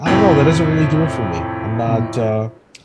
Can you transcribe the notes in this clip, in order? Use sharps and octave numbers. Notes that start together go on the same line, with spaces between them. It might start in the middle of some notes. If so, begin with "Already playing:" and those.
F2 A2 C3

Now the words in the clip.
I don't know. That doesn't really do it for me. I'm not. uh